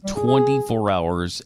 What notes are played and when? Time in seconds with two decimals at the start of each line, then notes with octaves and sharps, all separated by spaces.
0.04 G3
0.16 G#4
0.27 G#4